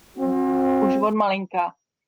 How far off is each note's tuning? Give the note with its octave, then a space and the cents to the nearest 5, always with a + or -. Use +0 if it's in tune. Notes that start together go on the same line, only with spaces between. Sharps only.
C4 +35 F#4 -30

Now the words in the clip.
um, už od malinka